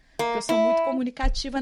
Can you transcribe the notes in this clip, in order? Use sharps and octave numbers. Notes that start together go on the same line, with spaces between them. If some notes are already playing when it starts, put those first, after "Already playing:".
A#3
E4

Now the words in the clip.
porque eu sou muito comunicativa